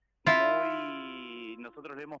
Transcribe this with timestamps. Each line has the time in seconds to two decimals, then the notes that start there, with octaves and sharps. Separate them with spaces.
0.26 E4 F4